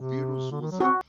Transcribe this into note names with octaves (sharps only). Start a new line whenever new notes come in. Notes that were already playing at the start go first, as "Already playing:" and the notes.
Already playing: C3
D3
D#3
F#3
C4 F#4